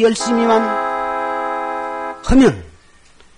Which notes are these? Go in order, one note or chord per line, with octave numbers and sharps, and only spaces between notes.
C4 E4 G#4